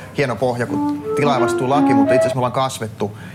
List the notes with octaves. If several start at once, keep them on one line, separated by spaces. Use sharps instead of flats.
D4
A4
B3
F4
C#4
E5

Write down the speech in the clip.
hieno pohja kuin tilaajavastuulaki, mutta itse asiassa me ollaan kasvettu